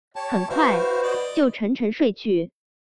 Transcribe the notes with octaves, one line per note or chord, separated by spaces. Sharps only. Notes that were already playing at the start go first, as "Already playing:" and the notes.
G4 C#5 A5
E4 F#4 B4 C5 F5
D5 D#5